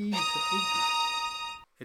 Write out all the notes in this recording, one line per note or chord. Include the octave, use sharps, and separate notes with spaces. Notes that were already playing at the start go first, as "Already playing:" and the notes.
A#5 D#6